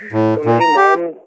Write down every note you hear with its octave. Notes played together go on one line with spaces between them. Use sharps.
A2
A#2
A#5
G4